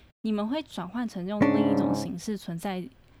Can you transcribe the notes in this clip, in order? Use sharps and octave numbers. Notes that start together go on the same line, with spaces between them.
G#2 C#3 C#4 D4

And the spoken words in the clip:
你们会转换成用另一种形式存在，